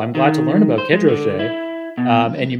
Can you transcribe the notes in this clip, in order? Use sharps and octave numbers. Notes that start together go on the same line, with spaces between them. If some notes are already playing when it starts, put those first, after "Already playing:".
D#3
C5
G#3
D3
E4
B2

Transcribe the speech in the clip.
I'm glad to learn about Kedro today. Um, and you Mhm.